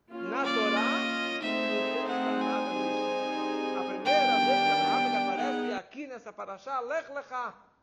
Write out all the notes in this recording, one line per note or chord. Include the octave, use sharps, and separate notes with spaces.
A#3 C#4 F4
D5
D#5
A3 C4 D#4 G#4 C5 E5
F#5
G#5
G3 C4 D#4 G#4 C5
D#3 G3 B3 D4 G5
B3 D#4 G#4 F#5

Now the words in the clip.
na Torá não consta nada disso. A primeira vez que Abraão ele aparece aqui nessa paraxá, Lech Lechá.